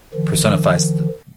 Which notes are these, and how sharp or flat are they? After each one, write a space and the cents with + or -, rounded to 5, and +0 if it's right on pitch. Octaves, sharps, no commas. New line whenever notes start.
D3 +45 F3 -40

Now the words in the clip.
personifies the